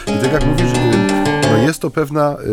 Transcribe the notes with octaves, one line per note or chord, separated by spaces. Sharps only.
G#3 C#4
B2
B2
B2
D#2 D4
G3
D#2
D3
D2 C#4